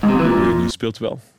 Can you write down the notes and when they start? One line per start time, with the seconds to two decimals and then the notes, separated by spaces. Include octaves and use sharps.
0.03 G#2
0.09 C3
0.14 F2
0.19 E3
0.25 A#2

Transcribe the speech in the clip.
hoe hij nu speelt wel.